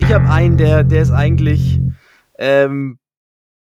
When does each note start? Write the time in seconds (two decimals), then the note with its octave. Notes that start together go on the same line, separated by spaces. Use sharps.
0.01 F1 E2 C3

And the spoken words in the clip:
ich hab einen, der, der ist eigentlich, ähm,